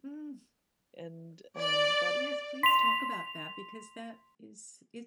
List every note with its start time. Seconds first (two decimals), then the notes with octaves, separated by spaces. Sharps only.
1.59 D5
2.63 C6 B6 F7